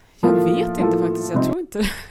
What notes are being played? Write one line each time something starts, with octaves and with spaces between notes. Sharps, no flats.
A2 F3 A#3 F4 A4
A2 F3 A#3 F4 A4
C3 F3 C4 D#4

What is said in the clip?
Jag vet inte faktiskt. Jag tror inte